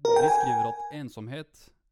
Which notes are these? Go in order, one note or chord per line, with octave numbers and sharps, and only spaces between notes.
A#4
G5
G#5